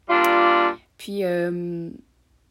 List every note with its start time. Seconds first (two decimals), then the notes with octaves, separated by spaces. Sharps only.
0.08 A#2 G3 D4 F4